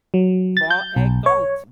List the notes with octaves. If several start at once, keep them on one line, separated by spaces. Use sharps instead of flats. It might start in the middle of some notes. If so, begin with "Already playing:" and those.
F#3
A6
G6
B1
C#5